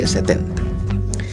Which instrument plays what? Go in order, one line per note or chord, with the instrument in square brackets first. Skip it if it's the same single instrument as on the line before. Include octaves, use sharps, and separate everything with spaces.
[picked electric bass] D#1 E2 F#3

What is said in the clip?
el 70.